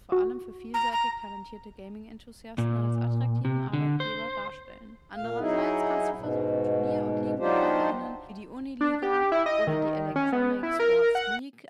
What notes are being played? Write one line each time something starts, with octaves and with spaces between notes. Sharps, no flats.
F#4
A#5
A#5
A#2
C3
D3
C5
A#2 F5
F#3 D#4 E4 G#4
G#2 B2
F#3 D4 D#4 F4 G4 C5
D4
G4
E4
D#5
D#3
C#4
B3
E4
A#4
F#5